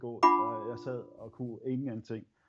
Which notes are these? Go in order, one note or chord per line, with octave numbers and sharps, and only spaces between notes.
D4 F4 F#5 B5 D6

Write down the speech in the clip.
gå. Jeg, jeg sad og kunne ingenting.